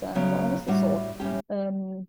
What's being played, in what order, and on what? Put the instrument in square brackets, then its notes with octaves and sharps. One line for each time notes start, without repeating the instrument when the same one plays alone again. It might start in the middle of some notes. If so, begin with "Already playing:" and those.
[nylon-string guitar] D2 C#3 F#3 B3
A2 G3 D4 F#4
A2 G3 C#4 G4